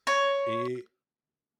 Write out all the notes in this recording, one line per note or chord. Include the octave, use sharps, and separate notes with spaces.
C#5